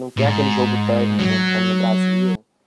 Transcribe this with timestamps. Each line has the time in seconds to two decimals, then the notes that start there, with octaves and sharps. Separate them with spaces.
0.18 A2
0.24 G#2
1.19 F#3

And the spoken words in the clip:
Não tem aquele jogo técnico como, no Brasil,